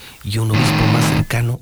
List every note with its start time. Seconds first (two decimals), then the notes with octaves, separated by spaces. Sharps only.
0.53 A2 D#3